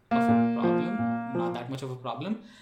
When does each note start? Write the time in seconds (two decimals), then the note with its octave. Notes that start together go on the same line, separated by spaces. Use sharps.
0.11 A#3
0.28 A#2
0.63 F3
0.99 A#2
1.35 F3